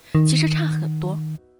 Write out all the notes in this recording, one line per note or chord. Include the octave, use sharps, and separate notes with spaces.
D#3